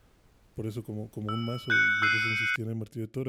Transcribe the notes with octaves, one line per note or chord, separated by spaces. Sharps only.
E6
F#6 G6 C#7
E6 F#6 G6 C7 D#7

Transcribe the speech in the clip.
Por eso como, como un mazo. Yo les insistí en el martillo de Thor.